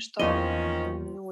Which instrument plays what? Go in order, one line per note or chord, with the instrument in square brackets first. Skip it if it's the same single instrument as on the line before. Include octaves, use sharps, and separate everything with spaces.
[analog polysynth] E2 F3 [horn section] D#3 C#4 [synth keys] A#3 F4 C5 [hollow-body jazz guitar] D#5